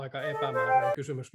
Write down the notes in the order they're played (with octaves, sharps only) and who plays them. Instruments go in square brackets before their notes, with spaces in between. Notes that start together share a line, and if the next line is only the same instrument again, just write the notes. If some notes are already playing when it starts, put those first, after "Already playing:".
[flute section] D#5
A4
C5
G5
D5